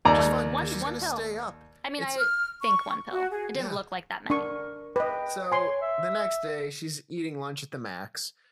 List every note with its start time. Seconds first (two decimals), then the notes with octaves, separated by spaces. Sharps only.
0.05 D#2 D5 A#5
2.20 F6
2.61 C#6
3.11 F#4
3.31 G#4
4.30 D4 A#4 C#6
4.96 B4 D#5 G5
5.52 C#5 G#5 C6
5.82 E5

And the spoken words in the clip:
Just One-. 'cause one- she's one gonna pill. stay up. I mean, It's- I think one pill. It didn't Yeah. look like that many. So the next day, she's eating lunch at the Max,